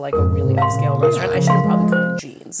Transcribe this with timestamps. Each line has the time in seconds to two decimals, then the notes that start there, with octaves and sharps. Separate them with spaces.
0.12 F2 G#2 A#4
0.42 G#2 C3
0.58 F5 C6
0.73 A#2 C#3
1.03 A#4
1.33 C#3 F3
1.47 F5 C6
1.63 F3 G#3
1.92 C5